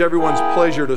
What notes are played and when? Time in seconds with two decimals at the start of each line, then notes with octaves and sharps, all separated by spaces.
0.19 A#3 E4 G#4 G5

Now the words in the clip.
everyone's pleasure to